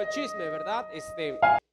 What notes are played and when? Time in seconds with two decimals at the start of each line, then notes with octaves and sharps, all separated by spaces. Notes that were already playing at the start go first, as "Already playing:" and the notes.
Already playing: D#5
1.42 F5 G#5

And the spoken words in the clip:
el chisme, ¿verdad? Este,